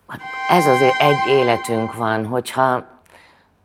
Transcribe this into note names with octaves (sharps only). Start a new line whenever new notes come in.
G5 C6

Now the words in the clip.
ez azért egy életünk van, hogyha